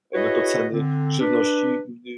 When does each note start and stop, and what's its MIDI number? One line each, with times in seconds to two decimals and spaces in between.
0.14 0.66 64
0.14 0.66 66
0.14 0.66 68
0.14 0.66 71
0.14 0.66 73
0.14 0.66 75
0.72 1.17 50
0.72 1.17 60
1.20 1.81 62
1.20 1.81 71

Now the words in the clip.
no to ceny żywności